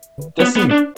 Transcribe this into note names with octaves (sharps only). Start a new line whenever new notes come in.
B3
B3
D4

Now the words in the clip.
Assim.